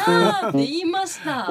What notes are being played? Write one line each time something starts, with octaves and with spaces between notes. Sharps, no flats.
F3
C#3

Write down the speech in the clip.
なって言いました。